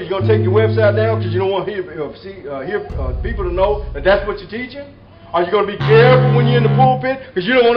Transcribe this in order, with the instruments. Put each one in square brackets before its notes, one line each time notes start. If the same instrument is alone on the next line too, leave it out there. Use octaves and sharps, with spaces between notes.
[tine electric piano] G#2 A3 F4
[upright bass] D#1 B1
[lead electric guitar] C#2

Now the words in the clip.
You're going to take your website down because you don't want hear, uh, see, uh, hear uh, people to know that that's what you're teaching? Are you going to be careful when you're in the pulpit because you don't want